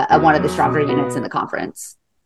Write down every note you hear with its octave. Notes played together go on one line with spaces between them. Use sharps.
E2 F#4
F#3
B2
B3 F#4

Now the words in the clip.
one of the stronger units in the conference?